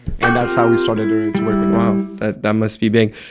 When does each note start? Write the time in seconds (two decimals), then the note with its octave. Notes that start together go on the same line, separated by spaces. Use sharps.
0.23 F#4 A4 G5 D6 G6
0.41 C4 F4 G4 A#4 C5
0.96 E4
1.35 G3 E4